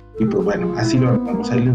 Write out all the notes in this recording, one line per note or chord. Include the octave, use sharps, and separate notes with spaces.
A4
G4
G#4
F4
E4
C4
B3
A#3
B3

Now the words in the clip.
Y pues bueno, así lo armamos. Ahí les